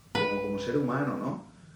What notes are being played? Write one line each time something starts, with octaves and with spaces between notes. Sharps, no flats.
B4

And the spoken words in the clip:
como, como ser humano, ¿no?